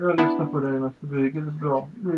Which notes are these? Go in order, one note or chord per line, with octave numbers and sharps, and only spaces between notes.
B3 D4 E4